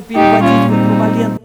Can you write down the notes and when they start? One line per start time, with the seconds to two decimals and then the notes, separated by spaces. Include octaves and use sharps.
0.15 A#2 G3 D#4 G4
0.44 C#4 F4
0.72 C4 D#4